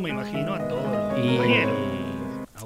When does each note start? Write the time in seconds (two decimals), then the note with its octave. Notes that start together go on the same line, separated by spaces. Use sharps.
0.09 G#3
0.34 D#3 E5
0.59 B3 D#5
0.76 E5
0.85 G#3
0.93 D#5
1.10 C3 C#5
1.28 A#4
1.36 B3 B4
1.51 C5
1.60 C3 C#5